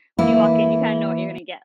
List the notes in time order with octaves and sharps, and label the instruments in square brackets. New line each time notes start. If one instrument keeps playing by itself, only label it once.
[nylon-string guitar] E3 A#3 E4